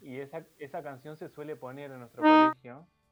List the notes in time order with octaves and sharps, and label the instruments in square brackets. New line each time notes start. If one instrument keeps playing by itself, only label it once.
[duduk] D#4